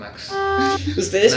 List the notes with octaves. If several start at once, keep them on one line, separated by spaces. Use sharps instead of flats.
G4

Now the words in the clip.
Max. Ustedes